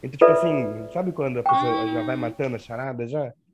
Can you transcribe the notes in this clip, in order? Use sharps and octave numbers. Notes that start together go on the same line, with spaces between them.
F4 A4 B4 D5 E5
G5 C#6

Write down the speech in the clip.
Então, tipo assim, sabe quando a pessoa já vai Hum. matando a charada já?